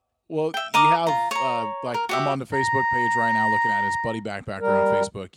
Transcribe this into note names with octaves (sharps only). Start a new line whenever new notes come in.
E5 G5
A#4 D#5 A#5 D6
F4 A#5
C#5 A#5
A#4
F#4 G4 E5
A#5
G3 A#4